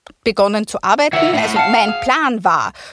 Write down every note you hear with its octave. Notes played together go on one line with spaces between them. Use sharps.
D#3 E4 E5 F#5
A2 F#5
F5 F#5 A5
G#4